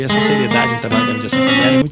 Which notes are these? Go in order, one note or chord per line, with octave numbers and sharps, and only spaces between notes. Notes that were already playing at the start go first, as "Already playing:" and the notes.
G#3
A3
G#3
A#3
B3
C4
C#4
C4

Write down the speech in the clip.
essa seriedade no trabalho da mediação familiar. É muito